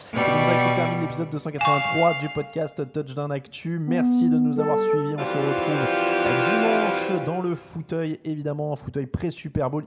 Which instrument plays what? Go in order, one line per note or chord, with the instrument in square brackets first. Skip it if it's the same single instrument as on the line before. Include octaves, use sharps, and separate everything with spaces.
[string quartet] B2 G3
[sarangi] F5 [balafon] G#5 C#6
[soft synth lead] B3
[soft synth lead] G3 [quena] A4
[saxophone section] E3 F3 G3 C4 F4 F#4